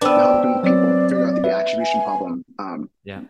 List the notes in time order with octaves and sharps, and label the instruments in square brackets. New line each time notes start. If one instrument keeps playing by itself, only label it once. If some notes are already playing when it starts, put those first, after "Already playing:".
[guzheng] B3 D4 [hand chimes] B4 C5 E6 [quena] G5
[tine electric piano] F#3 C4 C#5 [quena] D5
[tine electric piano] B4 [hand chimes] E5
[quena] G#5